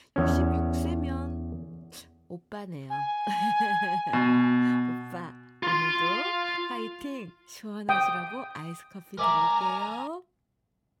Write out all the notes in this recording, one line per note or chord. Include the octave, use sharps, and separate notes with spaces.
E2 C#4
G#5
B2
F4 C6
G5 D#6
A#4 D5 E5 G#5 A#5